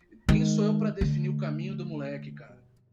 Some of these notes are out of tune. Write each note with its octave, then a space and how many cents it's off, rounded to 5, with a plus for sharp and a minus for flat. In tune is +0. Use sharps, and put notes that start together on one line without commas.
D#3 +0 G#3 +15
D3 +0 A3 -15